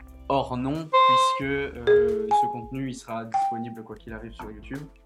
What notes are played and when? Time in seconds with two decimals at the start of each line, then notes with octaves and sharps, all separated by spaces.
0.93 C5
1.87 G#4
2.31 G#5
3.34 G5